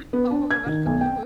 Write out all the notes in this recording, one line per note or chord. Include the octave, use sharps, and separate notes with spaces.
B3
D4
G#6
D#3
B1
G5